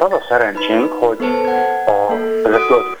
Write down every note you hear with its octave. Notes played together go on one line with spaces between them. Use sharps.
A6
D#4 B4 B5
B3 A4 B4 C5 A5
F#5 G#6
A#3 A4
F#4 D#6 D7